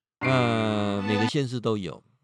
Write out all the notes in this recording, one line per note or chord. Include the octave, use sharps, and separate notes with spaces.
G2 C7 D7
B3 A5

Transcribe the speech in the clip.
那每个县市都有